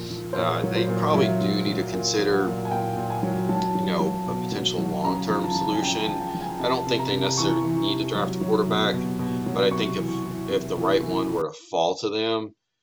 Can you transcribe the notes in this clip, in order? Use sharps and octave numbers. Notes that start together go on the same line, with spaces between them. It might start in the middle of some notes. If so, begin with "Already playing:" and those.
Already playing: A#2 F3
F3
C5
A#2 C#5
F#3
C5
A#2
F#3 E5
F#3
F#3
A#2 F5
F#3
F#5
A#2
G#5
A#2 G5
A#2
G#5
F#3
F#3 A5
F#3
F#3
B2
F#3
F#3
C#3 A#5
F3
A5
F3
G#5
C#3 G5
A5
F3
G5
F3
G#5
C3 A5
C3
A#5
C3
E3 C#6
E3
C3
F#3
F#3
B2
B2
B2
F#3
C3 C#6
E3
E3
C3
E3
E3